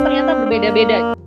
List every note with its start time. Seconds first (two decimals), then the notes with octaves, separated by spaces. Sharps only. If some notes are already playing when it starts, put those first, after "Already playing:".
Already playing: C4 D4
0.46 C4
0.51 A#3